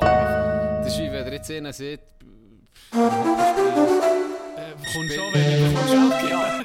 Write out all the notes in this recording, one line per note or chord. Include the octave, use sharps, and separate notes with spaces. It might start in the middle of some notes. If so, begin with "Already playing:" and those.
D#2 G#2 A3 F#4 D#5 F#5
A#3
G5
E4
F5
G4
D4
F#4
E5
A#6
D3
C4
E5